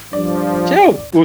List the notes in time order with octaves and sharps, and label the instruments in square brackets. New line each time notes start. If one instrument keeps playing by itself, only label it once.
[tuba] G2 [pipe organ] F3 [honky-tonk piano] D5